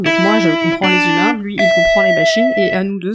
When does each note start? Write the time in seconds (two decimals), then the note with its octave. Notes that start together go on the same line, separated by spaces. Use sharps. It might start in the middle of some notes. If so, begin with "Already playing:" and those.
0.06 E4
0.84 D4
1.59 E5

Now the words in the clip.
Donc moi je comprends les humains, lui il comprend les machines et à nous deux